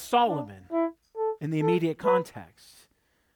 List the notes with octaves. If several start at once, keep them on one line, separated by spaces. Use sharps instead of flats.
D4
E4
A4
A4
B4